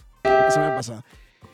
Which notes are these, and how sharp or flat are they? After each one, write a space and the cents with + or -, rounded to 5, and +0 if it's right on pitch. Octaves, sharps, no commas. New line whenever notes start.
G4 +0 E5 -35